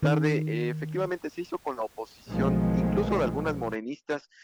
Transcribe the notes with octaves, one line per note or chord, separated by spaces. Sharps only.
D#3
B1 B2 D#3 F3 G#3 A3